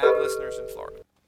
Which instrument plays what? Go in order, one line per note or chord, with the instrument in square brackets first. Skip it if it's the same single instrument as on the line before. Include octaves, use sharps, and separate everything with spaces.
[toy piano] G4 A4 B4 D#5